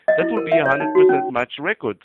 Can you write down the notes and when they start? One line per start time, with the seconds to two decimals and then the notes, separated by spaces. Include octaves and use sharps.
0.08 D#5
0.21 E4
0.37 A#4
0.52 E5
0.66 C#5
0.80 D#4
0.95 F#4
1.09 C#4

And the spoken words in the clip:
that will be a 100% match record.